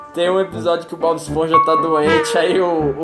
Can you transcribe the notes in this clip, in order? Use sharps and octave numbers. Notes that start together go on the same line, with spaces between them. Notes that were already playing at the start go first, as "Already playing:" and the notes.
C#6
A#4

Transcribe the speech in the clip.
Tem um episódio que o Bob Esponja tá doente, aí o,